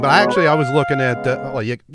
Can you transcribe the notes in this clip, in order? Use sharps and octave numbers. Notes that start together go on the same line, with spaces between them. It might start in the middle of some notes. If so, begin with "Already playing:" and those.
Already playing: B2 G#3 B3
C#5
B4
C#5
F5
C#3 G#3 B3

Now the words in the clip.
But actually, I was looking at uh, well, you